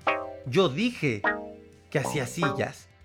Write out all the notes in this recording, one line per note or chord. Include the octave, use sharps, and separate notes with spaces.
D#4 G4 C5 C#5 D#5 E5
G#3 A#3 D#4
B1
C#3 G3